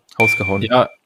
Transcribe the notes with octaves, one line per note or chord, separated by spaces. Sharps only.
D7